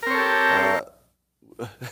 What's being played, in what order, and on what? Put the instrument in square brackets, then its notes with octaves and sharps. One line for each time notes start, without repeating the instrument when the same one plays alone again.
[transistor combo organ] A#4
C4
C#5
A4
G4